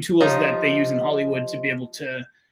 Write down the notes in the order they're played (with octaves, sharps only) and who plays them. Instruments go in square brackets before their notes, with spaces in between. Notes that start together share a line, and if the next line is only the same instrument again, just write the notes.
[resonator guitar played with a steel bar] F3 G3 [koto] D#4 [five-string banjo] C#5 F5 [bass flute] D#5